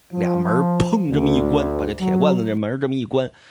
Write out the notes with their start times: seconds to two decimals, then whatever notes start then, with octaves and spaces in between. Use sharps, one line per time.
0.13 F3
1.10 D2
2.00 F#3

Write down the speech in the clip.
俩门砰这么一关，把这铁罐子这门这么一关，